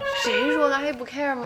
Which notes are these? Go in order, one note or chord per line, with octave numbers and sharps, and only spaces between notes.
C#5
A#5
B4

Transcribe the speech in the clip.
谁说的？阿姨不 care 吗？